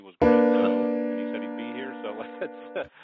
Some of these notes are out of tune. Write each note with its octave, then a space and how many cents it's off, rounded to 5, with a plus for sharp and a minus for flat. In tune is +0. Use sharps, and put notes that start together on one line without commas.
A#3 +20 D4 +0 B4 +5